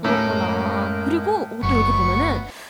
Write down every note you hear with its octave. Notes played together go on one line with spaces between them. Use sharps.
D#2 A2 A#3 C#4
F#2 G#3
F#1 D2 B3 C#6